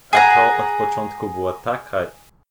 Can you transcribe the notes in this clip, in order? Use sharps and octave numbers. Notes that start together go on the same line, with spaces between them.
G#4 F#5 A#5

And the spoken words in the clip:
a to od początku była taka